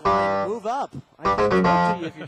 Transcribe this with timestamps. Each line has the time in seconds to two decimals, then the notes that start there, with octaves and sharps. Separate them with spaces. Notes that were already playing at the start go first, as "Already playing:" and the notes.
0.05 G2 G3
1.25 G2 G3
1.38 G#2 G#3
1.51 F#2 F#3
1.64 F2 F3